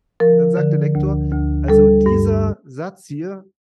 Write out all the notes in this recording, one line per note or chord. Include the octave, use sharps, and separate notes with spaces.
F3 A#4
D3
D2
D2
G3 A4
G2